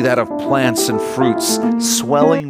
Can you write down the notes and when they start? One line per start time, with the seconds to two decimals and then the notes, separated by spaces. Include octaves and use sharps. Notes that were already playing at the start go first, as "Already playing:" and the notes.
Already playing: E4 F4
0.30 D4
0.46 E4
0.49 D4
0.63 E4
0.78 G4
0.92 A4
1.21 F4
1.36 E4
1.49 A3
1.63 A#3
2.21 C#4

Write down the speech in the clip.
that of plants and fruits, swelling